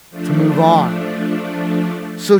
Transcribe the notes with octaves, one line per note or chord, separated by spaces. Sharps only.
F3 A3 D4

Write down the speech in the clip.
to move on. So